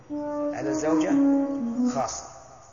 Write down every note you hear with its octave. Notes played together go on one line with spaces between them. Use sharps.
D4
D#4
D#4
C#4
A#3
B3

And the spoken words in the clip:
على الزوجة خاصة.